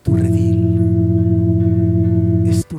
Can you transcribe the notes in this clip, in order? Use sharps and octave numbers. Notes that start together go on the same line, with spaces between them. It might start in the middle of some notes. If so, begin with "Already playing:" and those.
F#2 A2 F3 E4